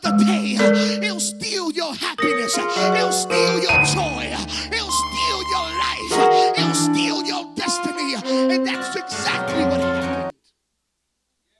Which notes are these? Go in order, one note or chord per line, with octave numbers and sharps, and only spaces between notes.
G#3
G#3 A4 A#4 D5
A#4 C#5 D#6 A#6 C#7
F4 G#4
F#3 F#4 G#4 D5
B4
F3 F4 A#4 D7
D2 D#4 F#5 D#7
C6
F#4 G#4 A#4 D#5 F#5
E3 D4
F4
C4
F4 F#4 D5 E5
A3 D4 F#4 G#4 F5
B2 F#3 D#4 F4 G4
F2 F3 F#3 G#3
F4 A4 C6
C#4 D#4 F#4 C#5 D#5 G5